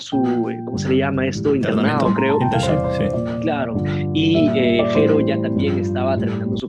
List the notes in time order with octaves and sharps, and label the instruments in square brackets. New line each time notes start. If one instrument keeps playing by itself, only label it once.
[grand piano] A#2 F3 G5
G2 D3 G3
A2 E3 G3
A2 G3
C6
A#5
A5
G5
E2 C3 E3 G3 F5
C5
D5
C5
C5
A#2 F3 D5
G2 D3 F3
A#2 G3 E5
E5
D5
A2 E3 G3 C5
G2 F3
A2 G3